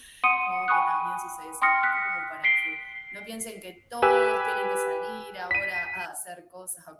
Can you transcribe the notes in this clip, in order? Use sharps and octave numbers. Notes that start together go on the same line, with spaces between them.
F#5 C6 D#6 C#7 D#7
G5 G#5 B5 C#6 D#6 F#6
G5 C6 D#6 F6 A#6 C#7
F#6 B6
B6 C7 D7 G7
G4 B4 G#5 E6 F#6
B6 D#7